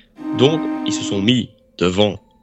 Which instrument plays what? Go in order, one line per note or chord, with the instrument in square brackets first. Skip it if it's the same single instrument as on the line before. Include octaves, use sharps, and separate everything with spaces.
[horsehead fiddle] C4 D#4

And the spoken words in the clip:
Donc, ils se sont mis devant